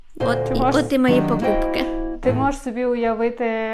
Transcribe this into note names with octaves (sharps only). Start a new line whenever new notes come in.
D2 A#2 C5
D#3 F#3 A#3 D4 G4
A#3 E4 F#4 C5 D#5 G5
E2 A2